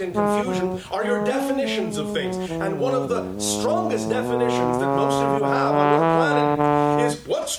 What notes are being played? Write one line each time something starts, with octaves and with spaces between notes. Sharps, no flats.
G#3
F#3
G#3
C#4
A3
G#3
F#3
E3
C#3
F#2
G#2
A2
B2
C#3
C#3
D3
E3
D3
D3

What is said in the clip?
and confusion are your definitions of things. And one of the strongest definitions that most of you have on your planet is what's